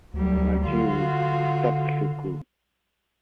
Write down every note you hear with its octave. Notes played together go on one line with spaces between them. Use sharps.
D2 F#3 G3
D3 F4 F#4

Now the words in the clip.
machiu tapluku